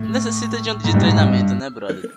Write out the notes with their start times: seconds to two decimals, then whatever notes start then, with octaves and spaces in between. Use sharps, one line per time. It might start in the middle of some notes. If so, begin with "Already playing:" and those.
Already playing: A2
0.84 G#2
0.94 G2
1.03 G#2
1.17 G2